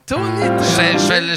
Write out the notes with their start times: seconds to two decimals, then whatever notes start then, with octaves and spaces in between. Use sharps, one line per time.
0.16 A2
0.41 G3 C4 F4
0.67 E3
0.93 G3 D4 F4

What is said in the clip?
Tony J'étais- Tremblay?